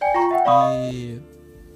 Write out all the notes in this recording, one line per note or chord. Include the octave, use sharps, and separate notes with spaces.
D5 G5 G#5
F4 G5 A#5 C#6
E5 F#5 G5
D5 F5 B5 C#6 D#6
D#5